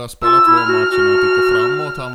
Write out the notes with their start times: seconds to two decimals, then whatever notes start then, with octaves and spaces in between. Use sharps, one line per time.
0.23 F4 E6
0.46 E4
0.57 F6
0.69 F#4
0.91 F#4